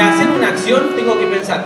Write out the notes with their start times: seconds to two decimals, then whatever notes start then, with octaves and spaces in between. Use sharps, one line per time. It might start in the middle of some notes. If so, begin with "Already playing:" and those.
Already playing: E4
0.35 F#4